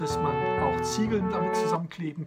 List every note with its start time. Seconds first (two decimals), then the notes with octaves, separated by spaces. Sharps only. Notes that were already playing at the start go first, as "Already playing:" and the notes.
Already playing: A4
0.10 E2
0.26 B2
0.41 F#3
0.57 E2
0.73 B2
0.89 B2
1.06 E2
1.21 A3 A4
1.37 F#3
1.53 A3